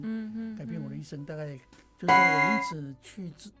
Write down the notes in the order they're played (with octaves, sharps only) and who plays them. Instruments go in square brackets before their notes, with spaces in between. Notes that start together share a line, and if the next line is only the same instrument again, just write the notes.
[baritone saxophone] C#4 [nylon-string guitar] F#5 [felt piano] B5 [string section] C7